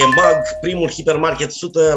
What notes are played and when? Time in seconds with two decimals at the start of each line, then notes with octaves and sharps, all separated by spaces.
0.01 C6
0.12 A6
0.24 D#5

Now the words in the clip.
EMAG, primul hipermarket 100%